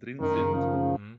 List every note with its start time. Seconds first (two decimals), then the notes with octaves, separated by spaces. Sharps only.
0.20 F#2 D#3
0.37 C#3
0.55 C#3 F3
0.72 C#3